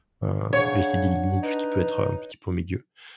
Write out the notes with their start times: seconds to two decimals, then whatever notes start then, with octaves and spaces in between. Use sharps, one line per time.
0.53 C#3 D4 C#5 F#5
1.43 D#4 B4